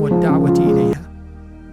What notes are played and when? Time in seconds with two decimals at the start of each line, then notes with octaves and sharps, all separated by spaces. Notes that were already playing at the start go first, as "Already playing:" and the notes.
Already playing: G#3
0.11 F3
0.29 C#3
0.48 F4
0.66 G#3